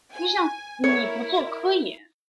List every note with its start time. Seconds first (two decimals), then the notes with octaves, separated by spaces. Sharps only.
0.12 G#5
0.84 E4 A#4 C#5